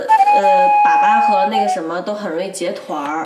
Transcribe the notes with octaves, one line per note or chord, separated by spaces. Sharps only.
A5
G5
G#5
G#5
G5
F#5